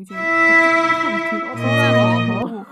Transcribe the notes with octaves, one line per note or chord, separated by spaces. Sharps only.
E4 E5
A#2 D#5